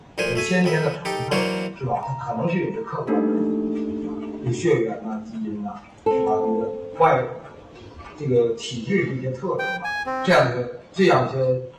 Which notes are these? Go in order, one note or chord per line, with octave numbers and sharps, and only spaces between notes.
D2 A#2 F3 C5 G#5
A3 E5 G#5
F2 B3 E5
D#4 G4 A4
E3 F#3 A#3 D4 C5 C#5
A#5
A3 A#3 D4 D#4 G4 A4
C4 A4
G5
G#5
C4